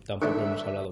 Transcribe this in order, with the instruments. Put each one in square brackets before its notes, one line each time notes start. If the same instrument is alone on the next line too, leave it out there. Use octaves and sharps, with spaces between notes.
[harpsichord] D3 A3 D4 [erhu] E5